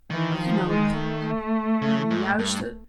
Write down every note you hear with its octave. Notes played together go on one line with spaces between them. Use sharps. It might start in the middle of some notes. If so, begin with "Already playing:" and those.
D#3 E3
F3
G#3
A3
C#3
G#2
G2